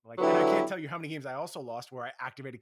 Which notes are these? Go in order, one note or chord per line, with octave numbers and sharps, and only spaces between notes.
D3 F#3 B3 E4 G4